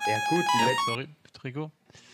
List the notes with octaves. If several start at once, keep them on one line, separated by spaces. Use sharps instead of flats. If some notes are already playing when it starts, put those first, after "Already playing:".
Already playing: G#5
B5
A#5
C#6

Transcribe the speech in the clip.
Ja, gut, die, Ja, sorry, Trico.